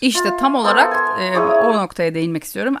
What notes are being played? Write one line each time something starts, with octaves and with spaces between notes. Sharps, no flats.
F4
A#3 B3 A4 C5
G#5 C6
E4 G#4 C#5 D#5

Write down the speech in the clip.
İşte tam olarak e, o noktaya değinmek istiyorum.